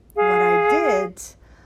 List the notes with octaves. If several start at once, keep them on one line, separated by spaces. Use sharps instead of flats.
G#4 F5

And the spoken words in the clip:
what I did